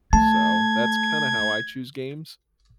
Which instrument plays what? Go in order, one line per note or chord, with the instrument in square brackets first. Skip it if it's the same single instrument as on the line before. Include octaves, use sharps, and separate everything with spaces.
[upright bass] A3 [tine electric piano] A5 [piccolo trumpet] G#6